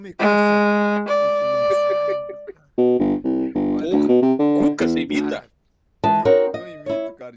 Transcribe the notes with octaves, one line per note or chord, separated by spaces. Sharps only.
G#3
D5
B2
G1
C2
G1
D2
B2
C3
D3
E2
D2
E3 G#3 B4 D#5 A5
C4 D#4 F#4 A#4 C#5
D#5
E4 C#5